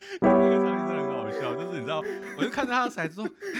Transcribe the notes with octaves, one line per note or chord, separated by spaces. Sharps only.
G3 B3 E4 G4 C#5 G5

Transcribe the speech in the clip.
可是那个场景真的很好笑，就是你知道，我就看着他的骰子说，